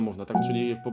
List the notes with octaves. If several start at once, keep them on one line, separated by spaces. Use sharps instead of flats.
B2 F#3 F#5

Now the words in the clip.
można, tak? Czyli jak po,